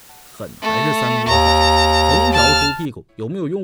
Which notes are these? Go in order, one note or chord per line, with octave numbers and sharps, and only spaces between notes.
A3
D#2 A#5
A5 F6